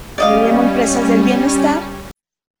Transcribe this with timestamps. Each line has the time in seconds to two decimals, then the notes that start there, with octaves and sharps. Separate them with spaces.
0.18 G3 C#4 D5 D#5 F5